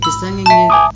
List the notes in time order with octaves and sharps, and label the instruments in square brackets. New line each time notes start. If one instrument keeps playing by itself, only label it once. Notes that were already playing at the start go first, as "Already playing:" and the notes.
[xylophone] B5 E6
E5 A5
[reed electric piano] G#5 D6 D#6